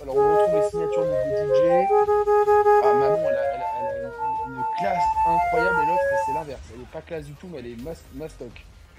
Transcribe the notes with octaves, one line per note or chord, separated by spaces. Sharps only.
G#4
D#5
G#4
G#4
C5
D#5
G#4
C5
G5
G#4
G#4
G#4
G#4
G#4
G#4
D#5
C#5
F5
A5
C#5
A#4
A5
A#4
A5
F5
A5
A5
F5
A#4
A5
C#5
A5